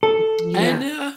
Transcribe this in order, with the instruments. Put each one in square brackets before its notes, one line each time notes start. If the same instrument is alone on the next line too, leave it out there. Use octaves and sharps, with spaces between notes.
[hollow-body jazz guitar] A4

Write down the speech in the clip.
And Yeah.